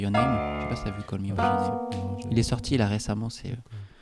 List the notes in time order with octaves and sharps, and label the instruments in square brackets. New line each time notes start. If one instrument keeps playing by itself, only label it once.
[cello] D2 [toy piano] D#5 F#5 A#5 [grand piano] F5 D6
[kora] A#3 B3